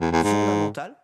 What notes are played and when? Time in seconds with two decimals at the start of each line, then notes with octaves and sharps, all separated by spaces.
0.01 E2
0.12 E2
0.23 G#2